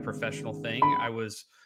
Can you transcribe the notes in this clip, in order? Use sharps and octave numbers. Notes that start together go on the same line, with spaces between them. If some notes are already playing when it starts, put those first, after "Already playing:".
Already playing: G#1 C#3 B3
B5